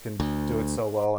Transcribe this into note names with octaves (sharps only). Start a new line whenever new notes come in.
D2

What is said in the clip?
can do it so well,